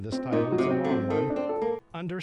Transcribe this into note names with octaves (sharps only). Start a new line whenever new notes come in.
C4
A#2 D#4
F#3
C3
C4
D3
C4
D#3 A4
D4
C4
A4
A#3